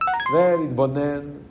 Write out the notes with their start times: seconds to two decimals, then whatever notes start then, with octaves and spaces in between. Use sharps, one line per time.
0.01 E6
0.07 F#5
0.14 A#5
0.20 G#6
0.26 C6